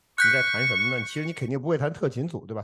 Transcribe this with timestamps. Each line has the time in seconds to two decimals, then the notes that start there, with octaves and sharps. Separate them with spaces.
0.18 C#6 F#6 G6 B6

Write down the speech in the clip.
你在谈什么呢？其实你肯定不会谈特勤组，对吧？